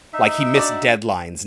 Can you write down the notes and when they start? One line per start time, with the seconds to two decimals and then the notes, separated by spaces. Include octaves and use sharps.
0.13 D#4 E5
0.55 D4 F#4 D5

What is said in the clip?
like he missed deadlines,